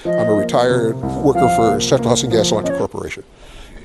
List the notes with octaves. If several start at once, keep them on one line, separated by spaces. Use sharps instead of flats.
F3 D#5
A#3
C3
C2
F3 F5
A#3
A#3
F3
C#4 D#5
C#5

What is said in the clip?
I'm a retired worker for Central Hudson Gas Electric Corporation.